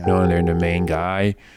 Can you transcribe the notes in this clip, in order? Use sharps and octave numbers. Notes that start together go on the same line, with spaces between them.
F#4 G#4 A#4 F#5 G5